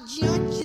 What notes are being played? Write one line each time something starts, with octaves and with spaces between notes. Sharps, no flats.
D2 C#3 E3 F#3 A3